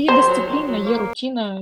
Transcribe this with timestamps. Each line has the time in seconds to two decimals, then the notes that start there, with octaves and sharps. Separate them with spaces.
0.08 F3 C5
0.27 F#3
0.47 D#3
0.57 F3
0.67 F#3
0.86 A#3